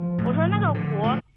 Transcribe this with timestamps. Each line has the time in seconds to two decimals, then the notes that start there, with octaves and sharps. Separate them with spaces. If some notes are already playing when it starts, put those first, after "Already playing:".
Already playing: F3
0.18 A2
0.47 D3
0.74 D3
1.03 A2 F3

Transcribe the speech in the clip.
我说那个活